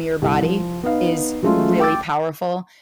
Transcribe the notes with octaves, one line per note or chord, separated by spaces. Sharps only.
C2
F3
B3 D#4 F5
F#3 G#3 A3 C#4 F4
G5 D6 E6 A6